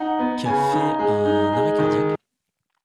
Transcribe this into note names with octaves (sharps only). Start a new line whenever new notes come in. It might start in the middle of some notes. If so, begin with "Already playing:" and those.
Already playing: D#4 F#5
B3
C#3 G#5
D#4
G#3
D#4
G#3
D#3